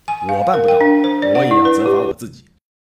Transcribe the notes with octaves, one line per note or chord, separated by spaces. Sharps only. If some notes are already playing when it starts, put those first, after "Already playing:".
G#5
F5
A#4
G5
D4
C5
D5
F#5
E4
B4
G4